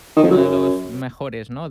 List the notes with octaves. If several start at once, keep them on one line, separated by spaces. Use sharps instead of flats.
D#3
F2
F#3
F#2